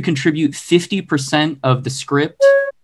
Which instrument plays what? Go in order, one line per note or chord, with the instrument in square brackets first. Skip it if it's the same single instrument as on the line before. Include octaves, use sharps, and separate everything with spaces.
[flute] C#5